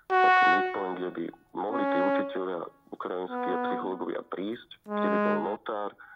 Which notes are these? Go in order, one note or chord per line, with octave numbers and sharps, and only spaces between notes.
F#4
C#4
B3
G#3